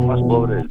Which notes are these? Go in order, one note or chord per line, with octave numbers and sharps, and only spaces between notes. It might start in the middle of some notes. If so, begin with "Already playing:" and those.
Already playing: F1 B2
E2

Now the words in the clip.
más pobre del